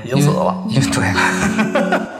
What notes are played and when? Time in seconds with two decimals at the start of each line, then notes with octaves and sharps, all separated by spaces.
0.15 F#3
0.32 F#3
0.48 F#3
0.65 A3
0.81 C#4
0.98 F#3
1.15 F#4
1.32 F#3
1.49 A3
1.65 F#4
1.82 F#3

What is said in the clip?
已经死了。因为对了，